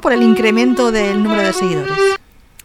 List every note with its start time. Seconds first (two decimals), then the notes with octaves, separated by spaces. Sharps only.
0.13 F#4
0.70 F#4
0.98 F#4
1.27 E4
1.56 F#4
1.84 G4